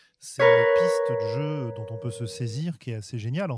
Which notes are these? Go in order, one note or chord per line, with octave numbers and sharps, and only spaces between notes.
A#4 B4 C#5